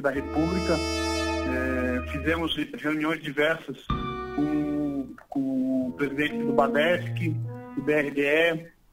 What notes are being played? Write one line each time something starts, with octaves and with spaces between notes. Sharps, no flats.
D#2 E4 A4 D#5
C2 A#3 F#4 D6
E2
A#3
A#2
B3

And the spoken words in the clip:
da República. É, fizemos reuniões diversas com, com o presidente do BADESC, do BRDE,